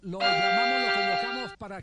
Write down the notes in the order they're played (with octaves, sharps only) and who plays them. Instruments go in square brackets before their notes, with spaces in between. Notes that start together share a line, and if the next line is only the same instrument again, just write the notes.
[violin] G4 F6 [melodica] F5